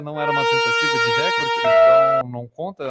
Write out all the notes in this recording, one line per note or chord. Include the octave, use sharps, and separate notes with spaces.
A#4
E5